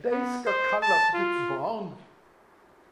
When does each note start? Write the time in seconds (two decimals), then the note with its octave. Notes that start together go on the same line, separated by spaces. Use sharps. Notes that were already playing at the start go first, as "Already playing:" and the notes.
0.12 B3
0.47 C5
0.83 A5
1.14 F4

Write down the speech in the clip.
De skal kalles Guds barn.